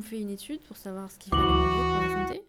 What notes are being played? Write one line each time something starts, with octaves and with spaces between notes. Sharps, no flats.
D2 E3 F#4 D6 F#7